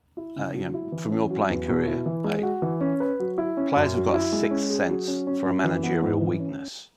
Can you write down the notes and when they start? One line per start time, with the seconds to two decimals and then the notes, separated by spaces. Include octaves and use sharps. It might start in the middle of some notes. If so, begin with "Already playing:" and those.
0.17 E4
0.36 C#3
0.55 F#3
0.74 E4
0.92 E3
1.11 C#4
1.30 F#3
1.50 E2
1.68 B2
1.87 E4
2.06 E3
2.24 G#3
2.43 F#4
2.62 E3
2.81 C#4
3.00 B4
3.20 F#3
3.38 E4
3.57 C#4
3.76 F#2
3.95 F#3
4.14 E4
4.32 G#3
4.51 C#4
4.70 G#4
4.89 F#3
5.08 C#4
5.27 C#4
5.45 F#2
5.64 E3
5.83 B3
6.02 G#2
6.21 E3
6.40 C#4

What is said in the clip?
uh, you know from your playing career, a players have got a sixth sense for a managerial weakness.